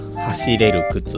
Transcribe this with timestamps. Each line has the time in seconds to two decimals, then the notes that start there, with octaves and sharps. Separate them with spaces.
0.16 F5 A5
0.39 E5 G5
0.60 D5 F5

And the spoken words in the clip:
走れる靴。